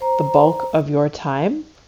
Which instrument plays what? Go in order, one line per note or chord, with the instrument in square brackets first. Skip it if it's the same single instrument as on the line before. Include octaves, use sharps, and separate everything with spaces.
[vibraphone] C5 A#5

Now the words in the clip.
the bulk of your time,